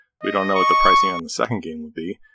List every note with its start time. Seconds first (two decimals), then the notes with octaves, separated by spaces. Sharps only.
0.23 D#5
0.55 C#6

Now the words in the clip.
We don't know what the pricing on the second game would be.